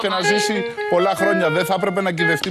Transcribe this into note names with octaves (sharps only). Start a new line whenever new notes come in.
G#4
A#3
G#4
E5
E4
A#4
F5
G#4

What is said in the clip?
και να ζήσει πολλά χρόνια. Δεν θα έπρεπε να κυδευτεί